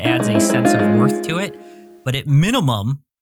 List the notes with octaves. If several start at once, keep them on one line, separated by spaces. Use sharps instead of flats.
D#4 E4
G#3
C4 E4
G#3 E4
D#4 F4
G#3